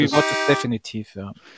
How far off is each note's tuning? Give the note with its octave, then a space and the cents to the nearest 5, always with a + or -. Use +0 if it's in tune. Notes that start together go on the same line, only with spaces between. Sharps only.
D#4 +30 G4 +0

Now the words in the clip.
Nicht-Rewatches definitiv, ja.